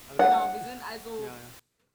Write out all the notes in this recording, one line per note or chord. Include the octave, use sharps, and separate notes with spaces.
F#5